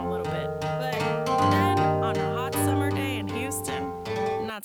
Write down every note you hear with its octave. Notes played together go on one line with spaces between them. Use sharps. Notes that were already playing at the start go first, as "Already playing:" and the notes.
Already playing: F2 A3
D#3
D#3
A3
D#3 A#3
C4
G2 F3
G3
D#3
D#3
G2 G3
G2
F2
F2
A2 A3
G3
A3